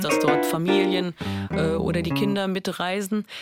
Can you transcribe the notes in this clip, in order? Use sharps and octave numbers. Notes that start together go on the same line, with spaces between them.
D#4 G4 A#4 C5 C#5 D#5
D4 E4 F4 B4 F5 F#5
D4 F4 G4 A#4
E2 G2
E2 G3
C#3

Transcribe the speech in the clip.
dass dort Familien äh, oder die Kinder mitreisen.